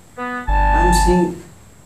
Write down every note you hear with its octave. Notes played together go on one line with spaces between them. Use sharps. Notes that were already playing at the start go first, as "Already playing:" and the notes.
B3
G1 D4 G#5 A5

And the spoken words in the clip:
I'm seeing